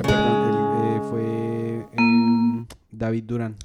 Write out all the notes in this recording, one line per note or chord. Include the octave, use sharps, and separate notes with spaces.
C#3 G#3
A#3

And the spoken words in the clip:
Ah, perdón, él, eh, fue em, David Durán.